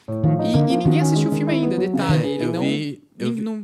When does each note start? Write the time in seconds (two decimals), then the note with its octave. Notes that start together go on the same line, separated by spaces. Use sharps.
0.08 A2
0.24 D#3 F3
0.39 D#4
0.54 D3 A#3
0.70 F3
0.85 D#3 F#4
1.01 C#4
1.16 G#3
1.32 D#3
1.47 E4
1.63 B3
1.78 F#3
1.94 C#3
2.09 D#3 B4
2.24 G#4
2.40 E4
2.56 B3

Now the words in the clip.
E, e ninguém assistiu o filme ainda, detalhe. É, ele eu não, vi- vi- não.